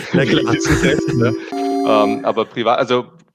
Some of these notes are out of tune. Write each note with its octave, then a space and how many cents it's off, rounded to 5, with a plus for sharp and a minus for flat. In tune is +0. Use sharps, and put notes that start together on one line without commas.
E4 +0 G4 -30
C#4 +0 G4 +5 F5 +20